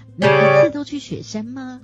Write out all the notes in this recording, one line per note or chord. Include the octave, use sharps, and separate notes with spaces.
C#3 G3 C#4 C#5 D5